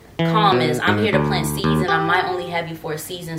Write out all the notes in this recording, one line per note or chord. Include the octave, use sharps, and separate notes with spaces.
E3
B2
G#2
D2
D#2
G4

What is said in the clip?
calm. Is I'm here to plant seeds, and I might only have you for a season.